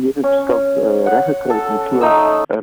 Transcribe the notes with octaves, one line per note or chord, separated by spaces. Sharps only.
C#4
F#5
A4
A3 D#4 E6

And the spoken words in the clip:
wetenskap uh, reggekry het in so 'n uh,